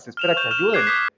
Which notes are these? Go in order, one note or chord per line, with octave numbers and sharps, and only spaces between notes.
F6 E7 F7
C#6 G6 E7
F6 E7
D6 F#6 G#6 C7 E7
D6 D#6 G6 B6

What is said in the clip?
se espera que ayuden.